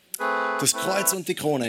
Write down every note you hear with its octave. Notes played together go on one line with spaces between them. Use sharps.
A3 C4 G#4 B4
A3 C4 E4 B4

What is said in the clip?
Das Kreuz und die Krone.